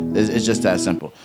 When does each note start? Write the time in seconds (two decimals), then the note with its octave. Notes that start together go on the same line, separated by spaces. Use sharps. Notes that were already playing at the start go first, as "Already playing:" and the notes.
Already playing: E2 B2
0.11 E4
0.31 A3
0.52 B2
0.72 E4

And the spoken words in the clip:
It's, it's just that simple.